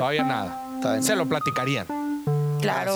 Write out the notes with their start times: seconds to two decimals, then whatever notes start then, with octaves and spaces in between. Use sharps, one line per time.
0.19 C4
1.41 D#6
1.89 D4
2.27 D3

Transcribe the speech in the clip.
Todavía nada. Se lo platicarían. Claro.